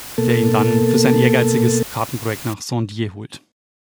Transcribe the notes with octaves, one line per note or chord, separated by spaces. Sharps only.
B2 A#3 A4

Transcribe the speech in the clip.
der ihn dann für sein ehrgeiziges Kartenprojekt nach Saint-Dié holt.